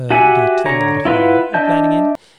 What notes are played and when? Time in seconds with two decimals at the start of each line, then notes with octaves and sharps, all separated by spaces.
0.10 F#4 G4 E5 F#5 G#5
0.65 D3 C#5 A#5
1.05 E4 F4 B4 F#5
1.54 D4 D#5 E5 A5 G6